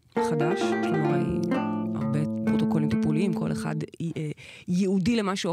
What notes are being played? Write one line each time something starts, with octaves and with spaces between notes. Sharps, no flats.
A#3 A4
F4
G4
A2 F4
G4
F4
G4
F3 F4
C4
A2 D4
A2
A3
A3